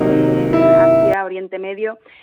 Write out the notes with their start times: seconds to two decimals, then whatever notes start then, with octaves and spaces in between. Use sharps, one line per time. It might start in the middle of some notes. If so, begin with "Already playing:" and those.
Already playing: C3 D#3 F#3 A#3 D#4
0.53 E4